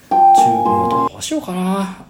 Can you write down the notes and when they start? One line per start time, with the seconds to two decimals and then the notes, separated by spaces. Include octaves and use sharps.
0.11 F3 G5
0.38 A#3 G#5
0.65 A#2 C6
0.92 C#4 C6